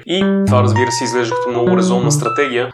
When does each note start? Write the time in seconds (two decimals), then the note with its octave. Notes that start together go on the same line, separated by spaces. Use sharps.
0.21 G3
0.48 G#2
0.76 A#5
1.32 B4
1.55 F4
1.67 F#3
2.03 D3
2.26 E6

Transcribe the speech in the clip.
И това, разбира се, изглежда като много резонна стратегия.